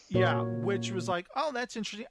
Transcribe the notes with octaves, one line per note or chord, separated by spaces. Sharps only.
A#2 A#3 F#4 A#4 C#5